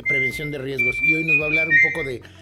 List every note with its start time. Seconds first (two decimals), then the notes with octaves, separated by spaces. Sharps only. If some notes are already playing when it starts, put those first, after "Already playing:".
0.06 C7
0.79 D7
1.03 D7
1.28 D#7
1.53 D7
1.70 A#6
1.77 C7